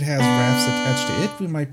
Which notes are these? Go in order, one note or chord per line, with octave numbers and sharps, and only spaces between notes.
B3 D4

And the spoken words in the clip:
has rafts attached to it. We might